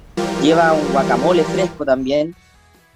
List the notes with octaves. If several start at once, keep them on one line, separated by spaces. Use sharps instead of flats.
E3 F3 G3 F4 G4 A#4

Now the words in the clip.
Lleva un guacamole fresco también.